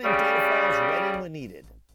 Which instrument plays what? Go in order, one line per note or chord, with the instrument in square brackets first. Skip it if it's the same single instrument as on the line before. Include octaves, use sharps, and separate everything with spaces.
[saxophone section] C#3 G3